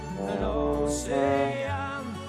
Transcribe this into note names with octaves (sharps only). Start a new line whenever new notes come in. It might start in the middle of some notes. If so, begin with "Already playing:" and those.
G2
D3
C#3